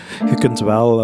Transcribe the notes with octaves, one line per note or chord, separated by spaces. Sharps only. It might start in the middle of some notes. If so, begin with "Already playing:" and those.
A3 A#3 D4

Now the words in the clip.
je kunt wel...